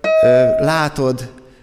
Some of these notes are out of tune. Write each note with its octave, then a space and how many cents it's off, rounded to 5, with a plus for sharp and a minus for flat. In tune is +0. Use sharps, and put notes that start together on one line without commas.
D#5 +40